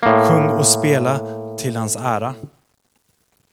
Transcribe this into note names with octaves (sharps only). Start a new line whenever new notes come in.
A2 A#3